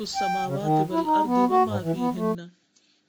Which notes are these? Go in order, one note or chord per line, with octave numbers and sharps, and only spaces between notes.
G5
C#3
D#3
E4
D#4
B3
F#4
G#2
E3
B3
A3